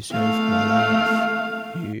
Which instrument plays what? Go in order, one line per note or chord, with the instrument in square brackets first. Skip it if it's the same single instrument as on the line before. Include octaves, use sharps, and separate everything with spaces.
[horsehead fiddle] A3 F5